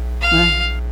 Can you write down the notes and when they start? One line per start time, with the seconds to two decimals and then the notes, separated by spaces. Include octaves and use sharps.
0.22 F5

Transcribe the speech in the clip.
né?